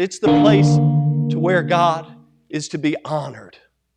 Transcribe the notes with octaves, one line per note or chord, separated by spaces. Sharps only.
D3 D#3 A#3